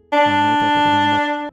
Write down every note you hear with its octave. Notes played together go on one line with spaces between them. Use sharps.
D4